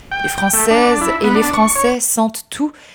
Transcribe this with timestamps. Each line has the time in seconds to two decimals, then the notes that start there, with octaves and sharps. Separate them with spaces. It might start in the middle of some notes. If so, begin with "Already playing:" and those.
0.12 G5
0.38 G5
0.53 A3
0.71 D4
1.01 E4
1.24 B3
1.35 D4
1.54 C#6
1.76 C#5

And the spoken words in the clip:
Les Françaises et les Français sentent tout